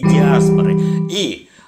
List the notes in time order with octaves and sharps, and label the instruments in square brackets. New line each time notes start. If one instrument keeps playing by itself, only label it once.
[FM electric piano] E3 G3 G4